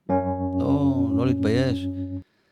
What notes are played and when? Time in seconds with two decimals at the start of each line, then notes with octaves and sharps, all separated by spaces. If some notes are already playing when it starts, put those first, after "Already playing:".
0.09 F#2 C#4